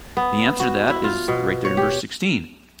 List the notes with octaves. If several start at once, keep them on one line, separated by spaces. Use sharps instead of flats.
B3
F#4
E4
F4
B2
C#5
G4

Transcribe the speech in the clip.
The answer to that is right there in verse 16.